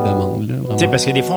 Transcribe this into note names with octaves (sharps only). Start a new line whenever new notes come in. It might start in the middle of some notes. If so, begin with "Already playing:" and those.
Already playing: B1 B2 G3 B3
B2 F#3 B3 F#4 B4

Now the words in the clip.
demandes. Là, parce que des fois,